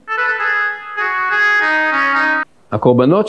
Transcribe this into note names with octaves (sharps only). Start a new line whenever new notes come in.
A4
B4
A4
G#4
G#4
F#4
G#4
D#4
C#4
D#4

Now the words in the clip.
שהקורבנות